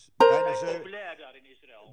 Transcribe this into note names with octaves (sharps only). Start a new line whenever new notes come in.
A#4 C5 A#5